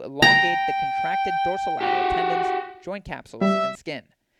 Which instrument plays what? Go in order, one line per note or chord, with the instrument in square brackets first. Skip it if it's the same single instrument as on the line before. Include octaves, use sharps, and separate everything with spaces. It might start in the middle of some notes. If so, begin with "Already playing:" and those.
[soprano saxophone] G5 [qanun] A#5
[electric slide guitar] F#4 G4
[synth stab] G3 [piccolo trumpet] E5